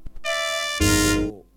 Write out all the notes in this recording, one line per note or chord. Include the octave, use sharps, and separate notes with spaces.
D5 E5
G1 F2 G#2 F4 A#4